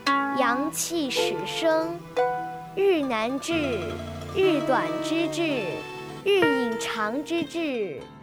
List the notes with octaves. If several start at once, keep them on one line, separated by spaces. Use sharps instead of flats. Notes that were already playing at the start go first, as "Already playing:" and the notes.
C#4
F4 A4 B4
B4 F#5
F2 D3 A#3 F4
D3 D#4 E4 F#4
A5
A#4